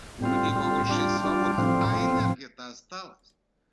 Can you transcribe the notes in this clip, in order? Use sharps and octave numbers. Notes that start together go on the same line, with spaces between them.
A2 G3 C4 F4
A2 G3 C4 F4
G3 D4 F4
G3 D4 F4
A2 F3 C4
A2 F3 C4